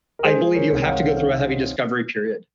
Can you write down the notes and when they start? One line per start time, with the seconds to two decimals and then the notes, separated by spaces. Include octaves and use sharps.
0.19 A#4
0.24 G#3 G#4 C5
0.55 A#4 C#5
0.71 C2
0.82 F#5
0.87 C#5 F5
1.17 D#3 C#5 F5